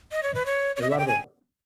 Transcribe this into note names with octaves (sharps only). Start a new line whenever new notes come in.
D#5
C#5
B4
C#5
C#5
D#5
E5
G5
G#5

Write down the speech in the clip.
Eduardo.